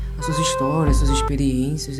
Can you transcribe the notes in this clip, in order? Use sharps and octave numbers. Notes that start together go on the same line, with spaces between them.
B4
C5
A4